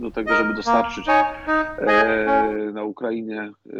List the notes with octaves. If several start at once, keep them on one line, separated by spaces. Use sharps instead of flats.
A#4 D#5
A#3
D#4 C#5 G#5
D#4
G#4 D#5 G#5
C#4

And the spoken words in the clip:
do tego, żeby dostarczyć na Ukrainie